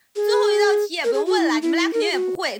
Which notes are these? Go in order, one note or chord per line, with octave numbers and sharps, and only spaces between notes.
G#4
A#4
G#4
F#4
E4
D#4
E4
A#4
G#4
F#4